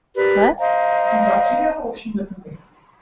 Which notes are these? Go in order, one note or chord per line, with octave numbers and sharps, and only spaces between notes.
G4 A#4 B4 D5
C5 D#5 F5 A#5